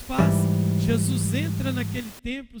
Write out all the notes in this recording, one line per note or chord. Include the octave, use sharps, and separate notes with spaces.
G#2 E3 G3